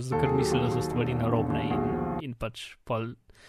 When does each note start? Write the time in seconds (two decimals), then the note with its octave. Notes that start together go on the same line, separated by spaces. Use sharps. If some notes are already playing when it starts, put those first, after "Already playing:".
0.12 D#2 A4
0.26 G#4
0.32 F#3
0.39 G4 A4
0.52 D#2
0.71 D#2
0.91 E1
1.11 E1
1.31 D3
1.51 D#2
1.70 B1 F#4 G#4
1.90 F3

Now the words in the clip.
zato ker misli, da so stvari narobne in, in pač pol